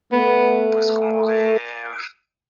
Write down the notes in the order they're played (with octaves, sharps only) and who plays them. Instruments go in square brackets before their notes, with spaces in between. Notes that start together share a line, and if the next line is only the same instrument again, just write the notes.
[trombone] A3 [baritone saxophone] B3